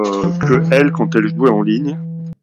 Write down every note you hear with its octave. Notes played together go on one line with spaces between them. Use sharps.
F3
D3
E3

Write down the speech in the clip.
que elle, quand elle jouait en ligne,